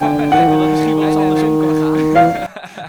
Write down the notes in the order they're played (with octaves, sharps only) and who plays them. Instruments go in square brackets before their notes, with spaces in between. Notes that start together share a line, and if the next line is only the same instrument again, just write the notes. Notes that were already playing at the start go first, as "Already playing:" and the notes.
Already playing: [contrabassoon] D3 [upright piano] G5 G#5
[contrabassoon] D#3 [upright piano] F#5
[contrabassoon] E3
D#3
[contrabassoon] E3 [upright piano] F5